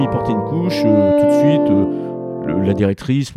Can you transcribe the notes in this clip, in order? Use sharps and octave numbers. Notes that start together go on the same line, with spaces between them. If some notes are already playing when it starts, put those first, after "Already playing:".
Already playing: A2 E3 G3 A#3
D4
C3 F3 A3
D4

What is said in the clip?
il portait une couche, tout de suite, la directrice